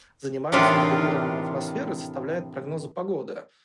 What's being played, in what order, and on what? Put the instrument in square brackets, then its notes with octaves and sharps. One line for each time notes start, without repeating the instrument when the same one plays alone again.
[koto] A2 C3 D#3 E3 D4 F4